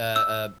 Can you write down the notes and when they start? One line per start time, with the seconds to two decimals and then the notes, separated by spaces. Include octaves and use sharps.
0.16 E6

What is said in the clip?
uh,